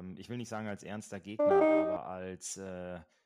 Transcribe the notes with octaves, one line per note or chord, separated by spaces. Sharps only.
D4
G4
D#4